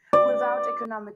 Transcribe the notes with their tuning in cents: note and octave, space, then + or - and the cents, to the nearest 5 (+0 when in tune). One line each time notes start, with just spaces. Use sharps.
D5 +10